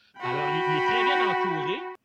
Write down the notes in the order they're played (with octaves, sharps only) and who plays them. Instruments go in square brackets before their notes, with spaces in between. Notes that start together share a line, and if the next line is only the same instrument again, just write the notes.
[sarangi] F#4 [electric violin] G5 B5